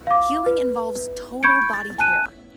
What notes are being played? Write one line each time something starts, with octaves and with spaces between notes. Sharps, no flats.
F5 D6
B4
B5 C#6 G6 G#6 C#7 D7
A6
G#5 A5 F#6 D#7